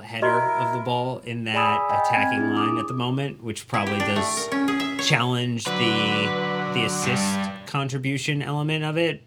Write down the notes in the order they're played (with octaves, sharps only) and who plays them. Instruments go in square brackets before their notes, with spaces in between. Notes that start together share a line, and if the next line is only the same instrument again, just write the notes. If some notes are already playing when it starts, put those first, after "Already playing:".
[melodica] E4 A#4 [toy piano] F#4 D#5 C6
[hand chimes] G#4 D5 G#5 B5 D#6 E6
D#5 G5 G#5 B5
C4 G#6
D4 E4 G#4
D6 D#6
[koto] E4
G4
D4
A3
A#4
C#4
G#4
E5
C#5
[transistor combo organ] D3 F#3 [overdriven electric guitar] B4
[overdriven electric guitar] G2